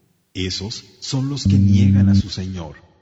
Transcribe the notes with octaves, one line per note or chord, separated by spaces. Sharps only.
G2